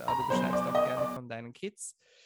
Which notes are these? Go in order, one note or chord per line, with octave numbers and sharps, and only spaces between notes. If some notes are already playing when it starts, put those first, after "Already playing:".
A#5
B5
E2 B2 F#3 C5 C6
D5 D6
D#5 D#6
D5 D6